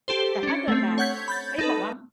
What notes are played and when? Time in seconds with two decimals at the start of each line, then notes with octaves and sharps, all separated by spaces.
0.08 G4 A4 C5
0.43 C#4 D4
0.68 A3 C4
0.98 C#5 F#5 G6 G#6 B6
1.28 B5 G6 A6
1.58 D#4 A4 B4